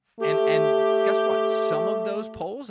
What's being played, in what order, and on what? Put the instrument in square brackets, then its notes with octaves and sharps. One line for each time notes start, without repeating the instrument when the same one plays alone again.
[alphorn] A3 [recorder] G4